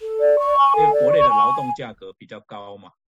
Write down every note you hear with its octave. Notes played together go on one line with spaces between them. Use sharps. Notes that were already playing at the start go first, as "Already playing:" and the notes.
A4
D5
C#6
G#5
A4
D5
C#6
G#5